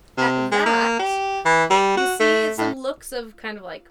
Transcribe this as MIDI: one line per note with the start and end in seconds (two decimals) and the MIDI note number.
0.18 0.46 48
0.52 0.62 56
0.66 0.96 58
0.99 1.40 67
1.45 1.64 52
1.70 1.93 55
1.97 2.15 66
2.20 2.52 57
2.58 2.69 45